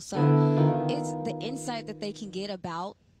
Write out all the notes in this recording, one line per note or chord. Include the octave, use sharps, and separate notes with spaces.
D3 B3 E4
D#3 F4